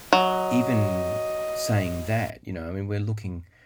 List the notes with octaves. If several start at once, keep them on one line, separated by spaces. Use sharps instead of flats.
F#3 D#5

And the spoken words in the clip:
even saying that, you know, I mean, we're looking